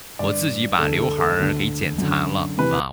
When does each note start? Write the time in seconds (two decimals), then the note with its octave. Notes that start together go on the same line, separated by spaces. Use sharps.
0.19 G2 D3 D5
0.79 D2 D3 A4
0.99 A4
1.18 A4
1.38 D2 D3
1.98 F#2 D3
2.58 C3 E3 B4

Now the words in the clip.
我自己把刘海儿给剪残了啊。